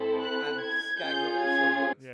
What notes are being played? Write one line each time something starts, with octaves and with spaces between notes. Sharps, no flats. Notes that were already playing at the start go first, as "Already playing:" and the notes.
Already playing: C4 E4 A4
F#6
G#6
C#4 F4 G#4 G6
G#6